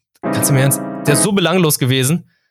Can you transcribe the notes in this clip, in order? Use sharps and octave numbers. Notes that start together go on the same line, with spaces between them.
C#3 E3 G3 C4 D#4
E3 G#3 C4 D#4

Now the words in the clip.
kannst du mir ernst, der ist so belanglos gewesen.